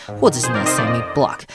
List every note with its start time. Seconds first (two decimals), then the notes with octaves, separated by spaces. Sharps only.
0.08 G#2
0.25 D#3
0.43 F2 G#4 C5
0.55 A#4 D5
0.60 C3 D#3
0.66 C5 D#5
0.78 F2 D5
0.87 D#5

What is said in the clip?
或者是呢 semi block，